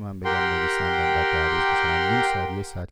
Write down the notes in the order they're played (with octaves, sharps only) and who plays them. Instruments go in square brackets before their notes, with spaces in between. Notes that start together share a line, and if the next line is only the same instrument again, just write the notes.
[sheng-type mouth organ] G4 A#4 F#5 G5 C6